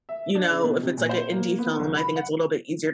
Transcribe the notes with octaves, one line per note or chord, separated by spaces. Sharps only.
E5
D4
C#3
B2
C3
A#2
C5
A#3
B3
F#1
B5
F#5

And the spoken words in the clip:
you know, if it's like an indie film, I think it's a little bit easier